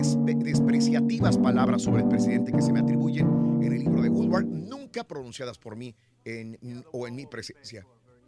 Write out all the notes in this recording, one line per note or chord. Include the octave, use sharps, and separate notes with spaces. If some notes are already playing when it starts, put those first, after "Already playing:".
Already playing: D3 A#3 C#4
D3 A#3 C#4
A#2 G3 B3 D4
A#2 G3 B3 D4
C#3 E3 A#3 D4
C#3 E3 A#3 D4
G2 E3 A#3